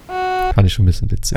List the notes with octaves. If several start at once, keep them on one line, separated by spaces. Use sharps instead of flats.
F#4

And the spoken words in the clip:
Fand ich schon ein bisschen witzig.